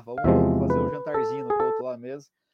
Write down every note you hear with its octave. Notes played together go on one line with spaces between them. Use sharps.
F5
E2 C3 F3 G#3 E5
B4
A4
G#4
A4